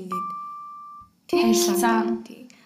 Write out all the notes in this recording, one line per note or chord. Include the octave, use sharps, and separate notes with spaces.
D6
F4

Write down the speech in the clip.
ингээд Харилцаа. тий.